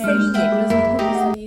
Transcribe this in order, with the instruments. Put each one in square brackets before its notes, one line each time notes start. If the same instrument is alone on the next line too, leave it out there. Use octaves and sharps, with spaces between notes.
[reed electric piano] G3 G#3 A#3 [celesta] F6 G6
[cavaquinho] E4 F#5 G5
[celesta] G#4
[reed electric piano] F#2 A#3 [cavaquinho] E4
[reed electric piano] A3 G5 [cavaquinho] D#4 G4 A#5
[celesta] F#5